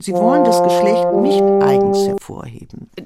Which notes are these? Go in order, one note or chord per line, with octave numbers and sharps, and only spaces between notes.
F3
G3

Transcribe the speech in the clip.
Sie wollen das Geschlecht nicht eigens hervorheben.